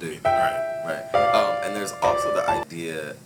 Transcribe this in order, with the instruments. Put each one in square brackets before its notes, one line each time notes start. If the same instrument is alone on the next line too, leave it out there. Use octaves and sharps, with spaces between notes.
[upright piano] E5 G5
D5 F5
D5
A5